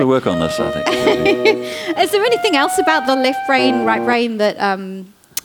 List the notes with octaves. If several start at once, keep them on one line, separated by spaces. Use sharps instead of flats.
D#5
A#2
B2
D#5
F5
F#5
G5
B2
A#2
A2
A#2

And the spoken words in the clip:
have to work on this, I think. is there anything else about the left brain, right brain that um,